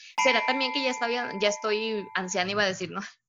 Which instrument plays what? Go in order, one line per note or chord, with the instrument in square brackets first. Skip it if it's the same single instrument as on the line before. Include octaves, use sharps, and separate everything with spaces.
[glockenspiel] A5 B5 C7 D7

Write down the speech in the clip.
Será también que ya estaba, ya estoy anciana, iba a decir, ¿no?